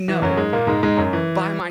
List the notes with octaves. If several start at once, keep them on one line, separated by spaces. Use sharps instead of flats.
E3
F#2 F#3
G#2 G#3
A#2 A#3
G#2 G#3
G#2 G#3
F#2 F#3
E3